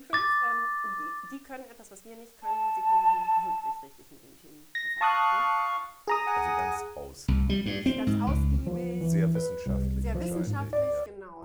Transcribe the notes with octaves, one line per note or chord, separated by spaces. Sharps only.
D6 A6
A5
A#6
F5 A5 C#6 D#6 F#6
G#4 A#5 D#6
F#5 G#5
C2
G3
G2
C4
G#2
C#2
F3
E3
B4
C2
F3
G#2
D5